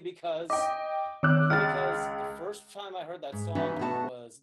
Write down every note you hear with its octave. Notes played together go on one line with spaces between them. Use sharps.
D#5 G5 D6
D#3 D6 E6 F#6
C#2 F6 A6
G#2
E3 C#4 D#4 F#4 D5 E5
B2 A3 D#4 F#4 E5 A5